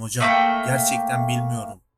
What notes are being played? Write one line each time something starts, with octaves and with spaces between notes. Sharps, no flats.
A3 A#3 G5